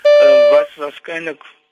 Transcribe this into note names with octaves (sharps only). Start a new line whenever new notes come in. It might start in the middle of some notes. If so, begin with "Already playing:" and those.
D5